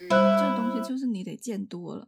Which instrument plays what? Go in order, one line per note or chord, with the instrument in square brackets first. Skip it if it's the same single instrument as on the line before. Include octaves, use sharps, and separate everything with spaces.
[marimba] G3 C5 F#6 [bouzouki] E4